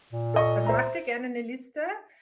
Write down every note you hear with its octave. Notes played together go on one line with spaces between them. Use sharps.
A#2
A4 D#5 C#6
C5 E5 A#5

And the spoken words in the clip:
Also mach dir gerne eine Liste